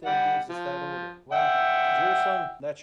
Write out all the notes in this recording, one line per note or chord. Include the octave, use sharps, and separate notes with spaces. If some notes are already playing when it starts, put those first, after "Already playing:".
G3 F#5
F3
E5 F#5 G5